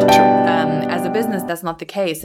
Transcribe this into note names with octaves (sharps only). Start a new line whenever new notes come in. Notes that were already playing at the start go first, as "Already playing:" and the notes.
Already playing: B2 G3 B3 D4
G5 A5